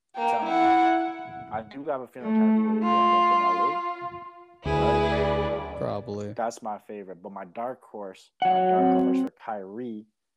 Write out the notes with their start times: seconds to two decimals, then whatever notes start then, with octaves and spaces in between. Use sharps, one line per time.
0.16 A#3 G5
0.46 E4 F#5
2.20 A3
2.84 F4
4.66 D2 E4 G#4 B4
5.12 D5
8.42 F#3 F#5
8.77 C4